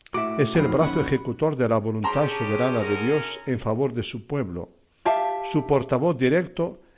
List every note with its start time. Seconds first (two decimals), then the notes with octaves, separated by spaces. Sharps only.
0.14 A2 F#4 E5 D6 D7
0.55 F2 D#3 F#3 C5 F5 B5
0.81 D#2 C#4 F#4 F#5 B5
2.04 C#4 G4 G#4 A5 A#5 C6
2.79 F#2 C#4 A#4
5.05 G4 E5 F5 A5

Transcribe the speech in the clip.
Es el brazo ejecutor de la voluntad soberana de Dios en favor de su pueblo, su portavoz directo